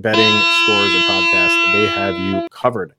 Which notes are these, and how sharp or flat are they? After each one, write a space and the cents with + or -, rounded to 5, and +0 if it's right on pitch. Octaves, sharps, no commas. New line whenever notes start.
E4 +45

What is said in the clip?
betting, scores, and podcasts. They have you covered.